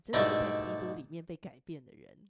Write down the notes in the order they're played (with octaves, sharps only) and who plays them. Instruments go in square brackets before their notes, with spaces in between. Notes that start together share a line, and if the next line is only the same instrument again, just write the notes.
[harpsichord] G#2 B2 G3 A3 D4 E4